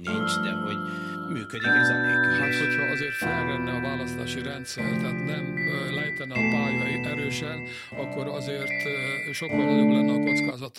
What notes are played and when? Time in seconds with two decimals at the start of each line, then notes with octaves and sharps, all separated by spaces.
0.07 G2 F3 A3 F6
0.20 E6
0.32 F6
1.60 A6
1.64 B2 B3 D4 G6
2.38 E7
2.43 B6 D7
3.21 E2 B2 B3 F4
4.78 D2 C3 F3 C4 B6 D7
5.57 B6
6.35 E2 B2 A3 C7 E7
7.92 C3 G3 D4
8.62 C7
8.70 B6 D7
9.49 D3 A3 D4
10.27 C7